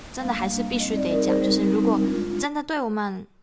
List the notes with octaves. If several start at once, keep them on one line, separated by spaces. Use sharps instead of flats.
G3 A#3 D4 F5
G3 A#3 D4
G3 C4 D#4 D#5
D5
G3 C4 D#4 A#4
G#4
C5
A#4
G3 C4 D#4
G3 C4 D#4
G#3 D4 F4